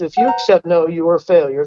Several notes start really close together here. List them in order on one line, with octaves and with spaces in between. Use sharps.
F#5 B4 C5 A#5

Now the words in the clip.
If you accept no, you are a failure.